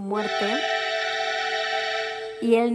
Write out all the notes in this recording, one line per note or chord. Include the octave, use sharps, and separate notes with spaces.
E5 F#5 G5 F#6 A6 A#6